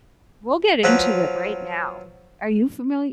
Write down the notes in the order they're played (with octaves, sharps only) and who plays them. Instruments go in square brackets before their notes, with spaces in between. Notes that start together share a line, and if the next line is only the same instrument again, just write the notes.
[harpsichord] F3 F#3 B4 A#5